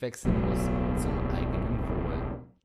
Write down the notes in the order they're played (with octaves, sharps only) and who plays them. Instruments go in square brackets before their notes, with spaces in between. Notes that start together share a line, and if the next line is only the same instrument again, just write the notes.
[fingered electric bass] D1 B1 F#3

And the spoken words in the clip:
wechseln muss zum eigenen Wohl.